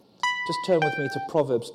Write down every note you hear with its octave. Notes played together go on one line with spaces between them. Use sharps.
B5
G5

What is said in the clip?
Just turn with me to Proverbs